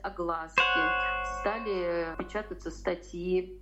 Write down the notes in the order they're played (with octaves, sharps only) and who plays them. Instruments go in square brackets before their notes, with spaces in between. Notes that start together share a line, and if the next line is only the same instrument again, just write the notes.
[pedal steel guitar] C5 C#5 F#5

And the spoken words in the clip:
огласке. Стали печататься статьи